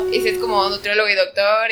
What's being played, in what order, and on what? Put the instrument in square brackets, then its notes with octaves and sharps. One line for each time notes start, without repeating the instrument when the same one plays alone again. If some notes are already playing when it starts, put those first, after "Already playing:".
Already playing: [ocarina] F#4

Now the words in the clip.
Y sí es como nutriólogo y doctor.